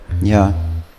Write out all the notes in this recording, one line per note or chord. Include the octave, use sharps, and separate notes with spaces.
F2
F2
E2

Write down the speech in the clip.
Yeah.